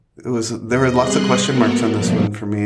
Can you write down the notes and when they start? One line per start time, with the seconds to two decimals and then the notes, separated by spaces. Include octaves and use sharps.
0.65 E2 D#5
1.00 C3 G3 G#4 D#5 C6 F#6
1.49 A#3 B3 F#4 A4 A#4
1.93 G2 B2 F3 A3 A#3 D4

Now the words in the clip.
it was, there were lots of question marks on this one for me.